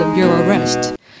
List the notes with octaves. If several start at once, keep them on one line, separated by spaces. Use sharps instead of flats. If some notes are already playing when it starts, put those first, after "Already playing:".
Already playing: G#3 D#4
B2
B2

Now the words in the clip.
of your arrest.